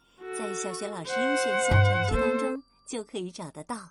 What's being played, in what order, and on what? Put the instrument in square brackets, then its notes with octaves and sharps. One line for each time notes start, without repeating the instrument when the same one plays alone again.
[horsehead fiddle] F#4 A4
C5 F#5
[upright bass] G2
[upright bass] A3 A#3 [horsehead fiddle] A4 C5